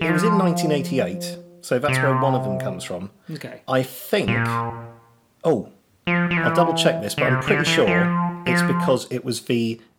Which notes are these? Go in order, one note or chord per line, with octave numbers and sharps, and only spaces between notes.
E3
F3
C3
A#2
F3
F3
E3
D3
C3
D3
E3
F3
F3